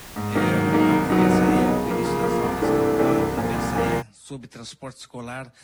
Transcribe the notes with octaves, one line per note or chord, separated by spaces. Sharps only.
G#2
D#3 F#3 A#3 D#4
G#2
D#3 F#3 A#3 D#4
C2
B2 F#3 B3 D#4
C2
B2 F#3 B3 D#4
C#3
F3 A#3
C#3
F3 A#3
C2
C3 E3 A3 D4
C2
C3 E3 A3 D4
C2
A#2 F3 A#3
C2
A#2 F3 A#3